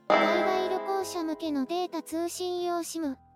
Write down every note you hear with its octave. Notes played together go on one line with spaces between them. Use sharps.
G#3 C4 E4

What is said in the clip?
海外旅行者向けのデータ通信用 SIM、